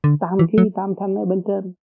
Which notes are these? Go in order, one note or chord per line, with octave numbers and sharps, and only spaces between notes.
D3
E3
F#3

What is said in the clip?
tam khi tam thanh ở bên trên,